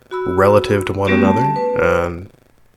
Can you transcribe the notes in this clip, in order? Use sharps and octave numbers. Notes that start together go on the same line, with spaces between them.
F#4 B5 E6
G3 A3 B3 C#4 F#4 G4
A5
B4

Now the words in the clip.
relative to one another, um,